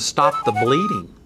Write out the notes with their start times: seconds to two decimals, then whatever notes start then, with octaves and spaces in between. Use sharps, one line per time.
0.21 C#5
0.32 E6
0.44 G#5
0.55 F#5
0.66 D#6